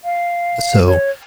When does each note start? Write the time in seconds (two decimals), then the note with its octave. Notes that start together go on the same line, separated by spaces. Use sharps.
0.04 F5
0.87 C#5